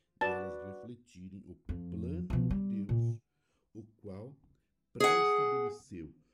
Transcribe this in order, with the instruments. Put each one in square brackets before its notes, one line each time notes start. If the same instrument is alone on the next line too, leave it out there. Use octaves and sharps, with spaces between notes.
[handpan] F#4 B4 D5 [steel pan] A5
[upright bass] F2
B2 F3
G3
A#2
[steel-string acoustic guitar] G#4 F#5